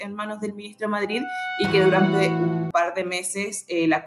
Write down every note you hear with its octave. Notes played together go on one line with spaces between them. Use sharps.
F#5
A2 E3 F#4